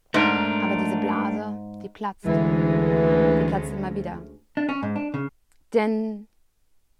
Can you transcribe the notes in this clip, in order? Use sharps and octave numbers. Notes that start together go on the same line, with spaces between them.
G#2 A3 D4 A#4
D2 E3 G#3 C#4
D4
C#4
G#2
D4
C#3